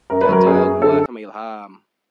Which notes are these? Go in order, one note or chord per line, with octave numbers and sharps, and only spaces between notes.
F#2 A#4
B4
F#3 A#4
F#2 G#4
F#2
D3 A4